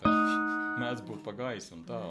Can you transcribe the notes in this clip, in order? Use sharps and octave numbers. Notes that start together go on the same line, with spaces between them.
A3 D#4 F#5 D#6